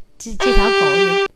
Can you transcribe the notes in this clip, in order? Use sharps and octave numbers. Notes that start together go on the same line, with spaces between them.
G4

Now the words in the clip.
这这条狗也